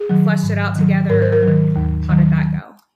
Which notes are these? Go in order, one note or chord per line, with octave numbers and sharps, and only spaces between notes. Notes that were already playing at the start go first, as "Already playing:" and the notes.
Already playing: G#4
D#3 F#3
G#2
D#3 F#3
G#2 A#4
C5
A#4
D#3 F#3
D#2
D#3 F#3